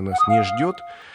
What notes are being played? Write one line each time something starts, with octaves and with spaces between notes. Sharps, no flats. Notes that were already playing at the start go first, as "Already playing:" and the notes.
F#5
D#6
F5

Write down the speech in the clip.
нас не ждет.